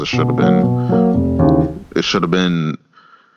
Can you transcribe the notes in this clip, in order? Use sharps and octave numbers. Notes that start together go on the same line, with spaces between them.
B2
F#3 A#3
B2
F#3 A#3
F1
D#2 C#3 E3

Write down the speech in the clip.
It should have been, it should have been